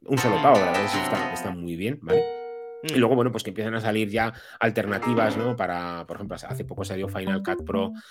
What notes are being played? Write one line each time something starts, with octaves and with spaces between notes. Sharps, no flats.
A3 B3 D#4 F4 A4 C5
G3 B3 G#4 B4 D5
G#4 B4 D#5 E5 G5 A5
G2 C3 F#3 C5 C6
F3 B3 D#5
A#4 F#5
A#2
D#4 G#4 A#5 D6 E6 C7
F#2 C#3 B3 C4 D4
B4
F1
C3
G2
G2
G3
F4
D#2
A3